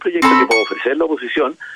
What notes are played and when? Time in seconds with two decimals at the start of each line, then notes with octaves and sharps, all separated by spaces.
0.22 C4 A4 A#5 B5
0.51 C#6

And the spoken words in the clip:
proyecto que pueda ofrecer la oposición